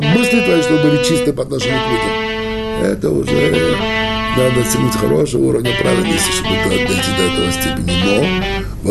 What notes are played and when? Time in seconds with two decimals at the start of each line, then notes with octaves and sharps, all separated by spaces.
0.03 A3
0.11 B3
1.61 B3
1.70 A3
3.27 B3
3.54 B3
3.73 G3
3.80 A3
5.65 G3
5.85 F#3
6.05 E3
6.17 G3
6.24 F#3
6.44 A3
6.71 B3
6.86 B3
6.97 C4
7.89 C4
8.02 B3
8.23 F#3
8.42 G3